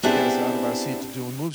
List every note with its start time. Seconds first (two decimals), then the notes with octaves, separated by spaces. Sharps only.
0.03 B3 C4 D4 E4 G4 G#4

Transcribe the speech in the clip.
to get us out of our seat to do and move